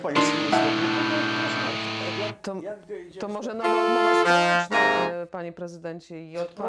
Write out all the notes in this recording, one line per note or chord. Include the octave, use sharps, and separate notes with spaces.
A2 D#3 G#3 D4 D5 C6
B2 D4 E4 E5 F#5 A5 G6
F4 A4
F3
G#2 C3 A#3 G#4 A#5